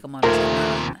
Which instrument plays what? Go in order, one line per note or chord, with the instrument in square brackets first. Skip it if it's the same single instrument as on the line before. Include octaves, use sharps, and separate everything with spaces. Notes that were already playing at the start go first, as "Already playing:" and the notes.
[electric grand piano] D#2 F4 G#6 [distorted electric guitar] A#2 D#3 [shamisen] F3 A#4 [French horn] A3